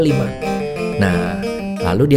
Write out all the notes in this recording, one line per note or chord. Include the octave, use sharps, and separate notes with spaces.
D#3 G3 C4 G4
C3
D#3 G3 C4 G4
D3
F3 A3
D3
F3 A3
G3
A#3 D#4
G3
A#3 D#4